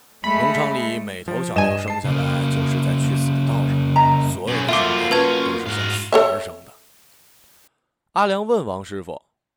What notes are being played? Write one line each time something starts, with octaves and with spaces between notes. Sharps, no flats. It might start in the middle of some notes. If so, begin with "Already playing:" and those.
G#3 A3 B5
F3
G2 D#5 G#5 E7
A5 C7
C#3 A#3
D#5 E5 A#5
B1 F#2 G#4
A#3 F4 F#4 A4 E5 G5 D6
C#4 B4 A5 G#6
G#2 F#4 F5
A4 C#5 E5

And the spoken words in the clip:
农场里每头小牛生下来就是在去死的道上，所有的生命都是向死而生的。阿良问王师傅